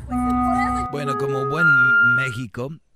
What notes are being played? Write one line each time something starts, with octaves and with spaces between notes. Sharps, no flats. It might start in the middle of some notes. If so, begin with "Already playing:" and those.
B3
G#4
F6